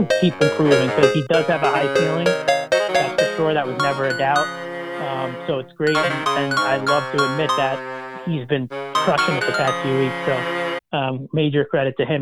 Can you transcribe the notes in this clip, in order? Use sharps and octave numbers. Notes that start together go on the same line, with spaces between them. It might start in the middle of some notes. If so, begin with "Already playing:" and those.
Already playing: A#2
C5 D#5
F#2
G#2 A#4 C#5
F#2
A#4 C#5
G#2
G#4 C5
C#3 A#4
G#4
D#3
C#3
G#4 C5
C3 D#3 A#4 C#5
C#5 F5
F#3 C5 D#5
G#3
D#3 F#3
C#5 F5
A#3
F3 G#3 C5 D#5
D#3 F#3
C4 C#6 F6
A#3
G#3
F#3
C#3 F3 F#6
D#6 F#6
F#6
D#3 C#6 F6
F3
C3 D#3
C#3 C6 D#6
F#6
G#2 C#6 F6
C3 C#6 F6
C#6 F6
C6 D#6
C#3
C3 D#3 C6 D#6
D#3 F#3 C#6 F6
F#3
F3 G#3 F#6
F6
C#3 F3 D#6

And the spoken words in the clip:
keep improving because he does have a high ceiling. That's for sure. That was never a doubt. Um, so it's great, and and I love to admit that he's been crushing it the past few weeks. So um, major credit to him.